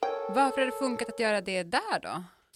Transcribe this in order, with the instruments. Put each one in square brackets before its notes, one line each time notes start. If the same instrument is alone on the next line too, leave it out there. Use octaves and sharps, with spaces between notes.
[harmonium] A4 [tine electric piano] A#4 C#5 G#5 [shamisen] G5